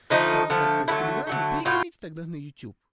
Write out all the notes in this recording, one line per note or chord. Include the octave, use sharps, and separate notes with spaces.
D3 F3 A3 D#4
D3 F3 A3
D3 F#3 A3 E4
D3 F#3 A3
A2 F#3 A3 F4